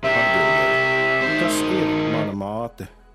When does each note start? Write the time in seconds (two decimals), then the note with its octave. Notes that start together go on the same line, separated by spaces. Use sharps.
0.04 C3 G3 E5
1.22 D#3 C5